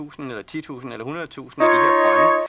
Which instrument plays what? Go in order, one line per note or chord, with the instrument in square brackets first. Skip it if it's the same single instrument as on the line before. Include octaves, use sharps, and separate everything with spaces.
[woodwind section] D#4 F4 C#5